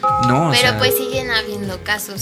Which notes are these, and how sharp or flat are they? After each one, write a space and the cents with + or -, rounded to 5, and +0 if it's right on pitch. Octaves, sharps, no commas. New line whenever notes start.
C5 +0 G#5 +0 D#6 +45
G#4 +0 B4 -35